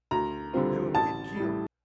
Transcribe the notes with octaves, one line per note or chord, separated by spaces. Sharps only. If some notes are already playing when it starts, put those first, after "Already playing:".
D2 A#5
D3 G3 C4 F4
A1 A5
A2 G3